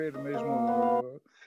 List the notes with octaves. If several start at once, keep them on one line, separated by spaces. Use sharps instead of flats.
D#5
A#3
B3
F5